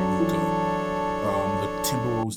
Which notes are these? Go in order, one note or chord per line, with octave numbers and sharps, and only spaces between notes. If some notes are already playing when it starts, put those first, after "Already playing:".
Already playing: F#3 D4 A4 C#5
E3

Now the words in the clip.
Luka. Um, the Timberwolves